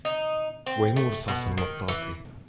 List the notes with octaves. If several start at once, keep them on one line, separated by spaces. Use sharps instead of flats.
D#4
C4
A3
B2
D#3
E3